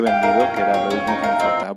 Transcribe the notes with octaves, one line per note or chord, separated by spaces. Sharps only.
G4 F5
G5
A#4 F5
C#4 G5
G4 F5
C#5 G5
C#4 G5
D#4 G5
A#4 F5
C4 D#5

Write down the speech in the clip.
vendido, que era lo último que me faltaba